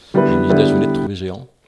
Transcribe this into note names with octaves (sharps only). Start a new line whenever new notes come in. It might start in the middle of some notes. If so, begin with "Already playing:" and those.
D3 G3 B3 E4 B4
D3 G3 B3 E4 B4